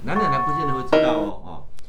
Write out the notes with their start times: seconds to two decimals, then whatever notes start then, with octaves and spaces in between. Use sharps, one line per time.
0.15 F#5 C#6 A6
0.93 E3 D#4 A#4 D#5